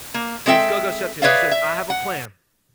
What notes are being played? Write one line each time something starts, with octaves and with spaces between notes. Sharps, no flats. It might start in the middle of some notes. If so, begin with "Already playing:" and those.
A#3
G#3 C4 A4 E5 G5
G#4 B4 C#5 D5 E5 F5
E5
F#5